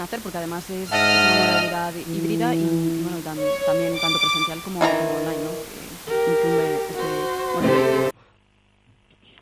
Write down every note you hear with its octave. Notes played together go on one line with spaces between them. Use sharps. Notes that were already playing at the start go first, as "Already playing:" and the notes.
G#2 D#5 E5 F#5 A5 F6
E3
C#5
D6
D#3 E3 F4 A#5
G4 A#4
F#4 C5
C3 A4 C5